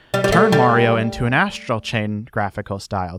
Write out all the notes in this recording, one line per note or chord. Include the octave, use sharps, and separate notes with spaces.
G3
G3
A3
G3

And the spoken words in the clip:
turn Mario into an Astral Chain graphical style.